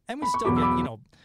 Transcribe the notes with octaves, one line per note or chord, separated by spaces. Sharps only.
B5
C#6
E2 B2 F#3 B5 D6
E6
B5 D6